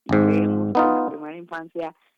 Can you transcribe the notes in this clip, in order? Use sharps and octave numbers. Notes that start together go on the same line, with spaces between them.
G#1 G#2
B3 D#4 F4